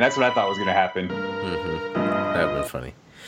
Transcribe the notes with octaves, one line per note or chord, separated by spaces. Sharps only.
B5
G2 A#4
A#1 G2 D#5